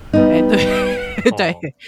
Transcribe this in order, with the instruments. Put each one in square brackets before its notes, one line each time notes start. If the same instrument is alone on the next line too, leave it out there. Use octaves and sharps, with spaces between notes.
[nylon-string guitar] G3 B3 D#4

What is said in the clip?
哎，对对